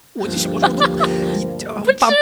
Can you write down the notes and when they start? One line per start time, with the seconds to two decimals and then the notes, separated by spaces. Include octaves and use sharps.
0.23 D2 G2 F3 G3 A#3